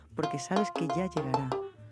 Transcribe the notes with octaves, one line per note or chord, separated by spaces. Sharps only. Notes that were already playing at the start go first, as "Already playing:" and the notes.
F4
F4
C#3
F4
D#3
A5
G4